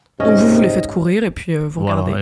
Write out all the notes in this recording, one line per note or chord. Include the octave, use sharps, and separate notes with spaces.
G#2 C3 C#4 D#5